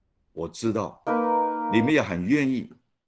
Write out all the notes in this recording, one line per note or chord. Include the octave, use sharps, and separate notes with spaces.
A#3 D#4 A#4 B4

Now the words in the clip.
我知道你们也很愿意，